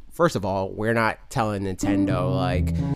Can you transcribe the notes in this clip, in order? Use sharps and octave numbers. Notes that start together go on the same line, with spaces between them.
D4
C3
E2
C#3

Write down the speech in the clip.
first of all, we're not telling Nintendo like